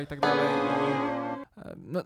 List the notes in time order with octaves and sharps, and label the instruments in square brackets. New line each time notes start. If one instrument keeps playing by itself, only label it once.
[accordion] A#2 A#3 D4 [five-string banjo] B3 [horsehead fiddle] C#4 C5 [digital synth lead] G#4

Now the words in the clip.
i tak dalej i no,